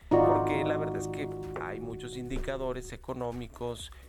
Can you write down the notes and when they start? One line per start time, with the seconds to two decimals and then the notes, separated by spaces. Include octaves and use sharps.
0.11 G#1 D#4 F4 F#4 D5